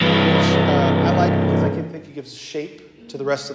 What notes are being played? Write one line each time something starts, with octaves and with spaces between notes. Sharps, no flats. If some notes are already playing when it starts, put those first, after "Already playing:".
G2 E3